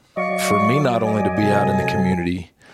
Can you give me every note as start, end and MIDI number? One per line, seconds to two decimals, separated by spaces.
0.17 1.39 54
0.17 1.39 74
0.17 0.80 75
0.17 0.80 77
0.17 0.80 85
1.06 2.22 42
1.06 2.22 75
1.06 2.22 80
1.42 2.13 48
1.42 2.13 54
1.42 2.13 69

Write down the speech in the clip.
for me not only to be out in the community